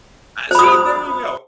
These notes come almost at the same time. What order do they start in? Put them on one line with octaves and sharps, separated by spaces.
C5 B5 D#6